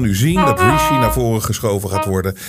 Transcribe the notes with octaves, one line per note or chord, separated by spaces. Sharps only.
D#4
C#4
F#4
D#4
D#4